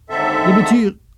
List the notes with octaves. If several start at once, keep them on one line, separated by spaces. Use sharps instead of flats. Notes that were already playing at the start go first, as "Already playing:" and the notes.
D#2 G#2 D3 C4 A4 E5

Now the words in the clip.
Det betyr